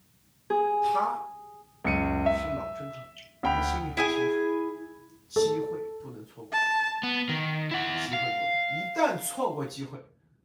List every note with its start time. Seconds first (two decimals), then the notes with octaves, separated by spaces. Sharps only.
0.50 G#4
1.84 C#2 F#2 C#7 D#7
2.26 E5
3.43 D2 F#5 G5 B5 F7
3.97 E4 G#4 G#5
5.36 A4
6.53 A5
7.03 B3
7.29 D#3
7.71 E4 F#5
8.13 F5